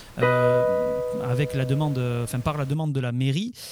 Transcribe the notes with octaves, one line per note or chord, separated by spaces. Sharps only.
B4 D#5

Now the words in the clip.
euh, avec la demande, enfin par la demande de la mairie,